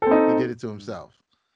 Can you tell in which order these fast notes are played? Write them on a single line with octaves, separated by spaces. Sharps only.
A4 C4 D#4